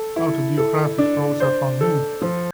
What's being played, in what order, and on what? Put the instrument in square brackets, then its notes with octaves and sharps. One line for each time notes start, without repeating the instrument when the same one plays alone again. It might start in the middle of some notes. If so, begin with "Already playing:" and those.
Already playing: [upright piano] A4
E4
A4
D4
C5
A4
F3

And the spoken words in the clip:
autobiografisch proza van nu.